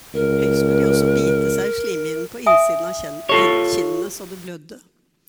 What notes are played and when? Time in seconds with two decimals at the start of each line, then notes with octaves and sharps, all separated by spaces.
0.14 C#2 A#4
2.46 E5 G#5 D#6
3.29 F4 G4 A4 C#5